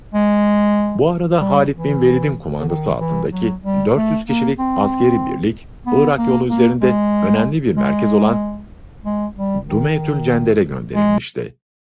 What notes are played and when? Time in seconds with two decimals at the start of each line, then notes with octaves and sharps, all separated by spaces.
0.14 G#3
1.40 G3
1.73 E3
2.60 D3
2.68 D#3
3.00 E3
3.31 F#3
3.63 G3
3.95 A3
4.27 A#3
4.59 C4
5.86 B3
6.18 A#3
6.50 A#3
6.81 G#3
7.77 G#3
9.04 G#3
9.36 G3
9.67 D#3
10.94 G#3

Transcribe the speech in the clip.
Bu arada Halid bin Velid'in kumandası altındaki 400 kişilik askeri birlik, Irak yolu üzerinde önemli bir merkez olan Dumeytül Cender'e gönderilmişti.